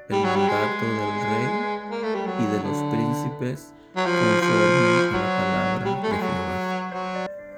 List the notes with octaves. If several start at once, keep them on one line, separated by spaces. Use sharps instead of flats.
G3
F#3
G3
G#3
A#3
A3
G3
F#3
D3
F#3
F3
F3
F#3
G3
A3
G#3
F#3
F#3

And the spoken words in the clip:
el mandato del rey y de los príncipes conforme a la palabra de Jehová.